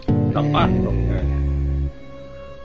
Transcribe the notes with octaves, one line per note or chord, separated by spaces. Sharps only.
G2 A#2 D3
D3
E1 A#2 F#3
A#1
C#2